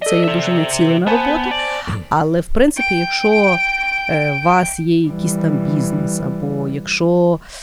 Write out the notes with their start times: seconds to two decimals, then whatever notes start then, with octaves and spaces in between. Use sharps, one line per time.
0.02 A4 D5 D#5
0.24 C5 E5
1.07 B3 C5 G#5 A5
1.51 D5
2.76 G5 D7
5.07 E3 G3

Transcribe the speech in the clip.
це є дуже націлена робота. Але в принципі, якщо у вас є якийсь там бізнес, або якщо